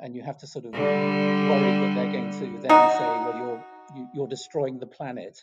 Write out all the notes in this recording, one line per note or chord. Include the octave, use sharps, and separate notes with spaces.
D3 G3
D#4 F#4